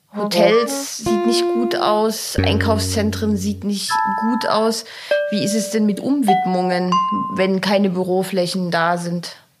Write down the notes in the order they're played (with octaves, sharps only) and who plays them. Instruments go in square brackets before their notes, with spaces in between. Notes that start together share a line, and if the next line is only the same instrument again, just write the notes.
[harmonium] G#3
F3
D5
C#4
[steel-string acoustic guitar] F4
[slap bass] F#2
[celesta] A5 B5 E6 G#6 A6
[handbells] D5
F#5
C6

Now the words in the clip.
Hotels sieht nicht gut aus, Einkaufszentren sieht nicht gut aus. Wie ist es denn mit Umwidmungen, wenn keine Büroflächen da sind?